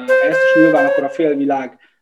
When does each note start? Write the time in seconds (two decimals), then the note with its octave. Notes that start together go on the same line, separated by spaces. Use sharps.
0.08 C5
0.31 C5
0.76 C5
0.87 C#5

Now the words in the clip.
ezt, és nyilván akkor a félvilág